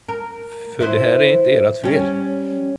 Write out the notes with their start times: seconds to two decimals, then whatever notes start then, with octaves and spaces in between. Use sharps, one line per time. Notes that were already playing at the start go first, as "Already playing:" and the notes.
0.09 A#4
0.80 E4 B4 C5
1.84 G3 C#4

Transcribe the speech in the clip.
För det här är inte ert fel. Mm.